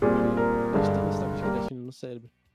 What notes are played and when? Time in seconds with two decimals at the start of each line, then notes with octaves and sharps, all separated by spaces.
0.02 A#2 G3 C4 G#4
0.37 A#4
0.72 G2 D3 G#3 D4
1.43 G3 A#3 A#4